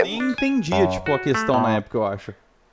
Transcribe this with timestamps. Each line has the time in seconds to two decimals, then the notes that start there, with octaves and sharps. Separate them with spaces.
0.20 D4
0.38 G#5
0.72 F#2
1.06 F#4
1.34 A3
1.54 A2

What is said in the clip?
eu nem entendia, tipo, a questão na época, eu acho.